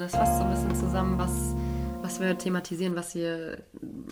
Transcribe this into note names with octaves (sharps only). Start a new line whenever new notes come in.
C#2 C3 F3 A#3 C#4 F5